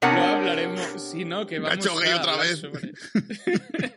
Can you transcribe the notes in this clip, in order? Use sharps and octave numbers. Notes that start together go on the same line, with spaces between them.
C3 B3 D4 A#4 C#5 F#5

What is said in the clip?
lo hablaremos, si no, que vamos a otra vez.